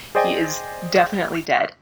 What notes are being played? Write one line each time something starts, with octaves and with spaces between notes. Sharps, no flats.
G#4 C5 D5 D#5 G5 G#5